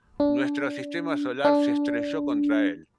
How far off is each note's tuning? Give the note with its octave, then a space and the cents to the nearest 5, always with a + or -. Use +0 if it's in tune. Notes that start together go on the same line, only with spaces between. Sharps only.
D4 -25
D4 -20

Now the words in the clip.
nuestro sistema solar se estrelló contra él.